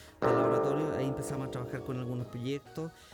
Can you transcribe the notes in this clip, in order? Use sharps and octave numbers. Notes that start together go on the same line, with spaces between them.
G1 C2 C3